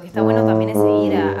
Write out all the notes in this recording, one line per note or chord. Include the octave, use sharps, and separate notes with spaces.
A2
G#2
G2